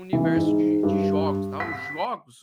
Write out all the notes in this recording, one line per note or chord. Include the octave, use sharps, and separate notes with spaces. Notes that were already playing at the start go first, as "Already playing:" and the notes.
E3
G#2
G2
B6